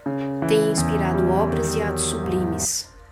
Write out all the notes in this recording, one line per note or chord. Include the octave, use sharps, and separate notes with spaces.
C#3
E3
E2
G3
D#3
F#3
G#2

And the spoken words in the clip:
Tem inspirado obras e atos sublimes.